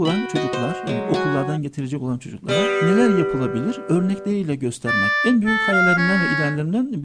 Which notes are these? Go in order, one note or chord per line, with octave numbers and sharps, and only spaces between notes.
F#4 G5 B5
F#4 D#5
C5
F#3 G#3
F#4 G#5
G3 B3
D5
A4
F5
C#4